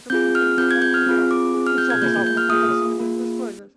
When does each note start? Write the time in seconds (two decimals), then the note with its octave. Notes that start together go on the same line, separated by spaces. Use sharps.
0.10 C4 F4 G#4 G6
0.35 F6
0.58 C4 F4 G#4 G6
0.71 G#6
0.82 G6
0.94 F6
1.06 C4 F4 G#4
1.31 D6
1.54 C4 F4 G#4
1.67 F6
1.78 G6
1.90 G#6
2.02 A#3 F4 G#4 G6
2.14 G6
2.27 G6
2.37 F6
2.49 A#3 F4 G#4 D#6
2.98 A#3 F4 G#4